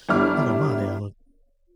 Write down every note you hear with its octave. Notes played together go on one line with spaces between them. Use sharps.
G1 G3 D4 E4 D6 F6